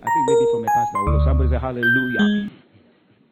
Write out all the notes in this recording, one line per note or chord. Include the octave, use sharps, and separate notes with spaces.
A#5
A#4
G#5
C6
D2
G6
G#3